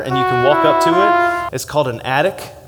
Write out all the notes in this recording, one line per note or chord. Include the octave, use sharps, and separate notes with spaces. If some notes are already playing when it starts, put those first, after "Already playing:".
F#4
E4
F4